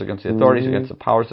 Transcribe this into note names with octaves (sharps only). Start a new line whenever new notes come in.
A2
C3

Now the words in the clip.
against the authorities, against the powers